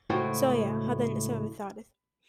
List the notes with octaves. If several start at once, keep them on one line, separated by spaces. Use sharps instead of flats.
C#2 A2 F#4 C5 G5